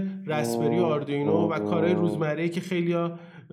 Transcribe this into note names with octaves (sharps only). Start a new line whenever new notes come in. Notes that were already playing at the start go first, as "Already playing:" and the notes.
A#2
G#2
G#2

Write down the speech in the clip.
رسپری و آردوینو و کارهای روزمره که خیلی